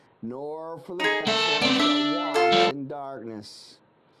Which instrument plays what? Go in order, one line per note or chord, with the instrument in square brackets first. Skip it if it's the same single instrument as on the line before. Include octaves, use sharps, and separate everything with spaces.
[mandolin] D#4 G#4
[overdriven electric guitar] A#3 E5 [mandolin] A4
[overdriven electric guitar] B3 C4 [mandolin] D5
[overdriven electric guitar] D4 [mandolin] E5
[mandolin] F4 A4
[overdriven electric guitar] F3 G3